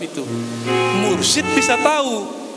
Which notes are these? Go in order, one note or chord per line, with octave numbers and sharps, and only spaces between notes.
A#2
C4 F#4 G#4
F#2
A4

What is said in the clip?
itu. Mursyid bisa tahu